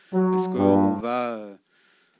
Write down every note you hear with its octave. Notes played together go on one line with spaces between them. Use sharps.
F#3
G2